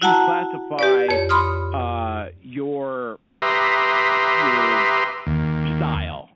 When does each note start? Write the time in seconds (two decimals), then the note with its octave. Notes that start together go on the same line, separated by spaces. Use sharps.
0.01 E4 F#4 F#5 A5 A#5
0.79 G4 B4 D5
1.09 F2 C#5
1.29 B5 C6 D#6 F6
3.42 G4 B4 E5 A#5 C6 D#6
5.27 D#2